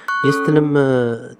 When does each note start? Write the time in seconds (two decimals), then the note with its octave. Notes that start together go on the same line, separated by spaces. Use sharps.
0.08 C#6 F#6
0.24 C#4 A4